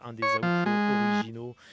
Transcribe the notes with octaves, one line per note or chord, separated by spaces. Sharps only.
C#5
F3
G#3